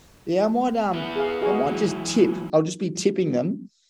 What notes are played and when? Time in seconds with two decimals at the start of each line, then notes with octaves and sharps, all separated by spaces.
0.94 B3 E4
1.16 G#4 F5
1.42 F#4 G#4 D#5
1.67 E3 F#3